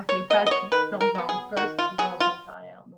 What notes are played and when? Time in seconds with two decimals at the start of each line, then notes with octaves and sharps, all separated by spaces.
0.09 C#5
0.30 F#3 D#5
0.33 B3
0.46 D#5
0.51 C#5
0.72 D#3 B4
1.01 A#4
1.15 F#3 B3
1.29 G#4
1.57 D#3 F#4
1.79 F4
1.98 F#3 G#4
2.02 B3
2.20 F4